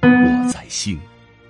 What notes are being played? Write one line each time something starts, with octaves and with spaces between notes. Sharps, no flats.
B3